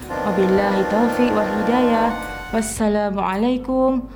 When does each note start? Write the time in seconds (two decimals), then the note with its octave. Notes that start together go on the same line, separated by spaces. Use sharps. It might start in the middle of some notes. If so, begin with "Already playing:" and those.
0.09 B2 D#3 F3 C4 D4 F4
2.09 F#5